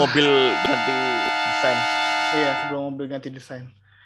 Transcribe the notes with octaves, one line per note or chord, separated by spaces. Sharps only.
D#4 F5 F#5 A5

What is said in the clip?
mobil ganti desain. Iya, sebelum mobil ganti desain.